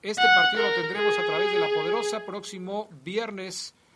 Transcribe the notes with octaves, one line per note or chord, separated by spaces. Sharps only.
F#5
A#4
G#4